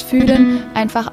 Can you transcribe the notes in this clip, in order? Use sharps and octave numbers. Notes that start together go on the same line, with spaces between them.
B3
A3
B3